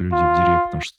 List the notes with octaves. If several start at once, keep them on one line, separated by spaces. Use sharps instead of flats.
F4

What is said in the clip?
люди в директ, потому что